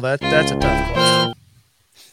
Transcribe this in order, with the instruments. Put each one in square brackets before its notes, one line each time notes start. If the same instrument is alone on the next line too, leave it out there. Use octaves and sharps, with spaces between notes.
[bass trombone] C#2 [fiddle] F4
[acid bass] D1 [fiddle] E4 [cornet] G5
[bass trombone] A#2 [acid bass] E3 [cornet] C5 [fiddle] G5 F6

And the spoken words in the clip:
That That's a tough question.